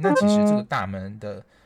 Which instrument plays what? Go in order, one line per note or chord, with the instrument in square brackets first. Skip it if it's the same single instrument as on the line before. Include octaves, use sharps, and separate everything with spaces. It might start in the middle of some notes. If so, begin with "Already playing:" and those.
[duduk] G4
D4
C5
G#3